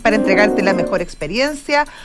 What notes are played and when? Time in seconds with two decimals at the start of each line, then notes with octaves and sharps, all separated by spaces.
0.06 D4
0.15 C4
0.24 D#4
0.33 F#4
0.42 D4
0.51 A#3
0.60 F#4
0.70 C5
0.79 D5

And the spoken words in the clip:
para entregarte la mejor experiencia.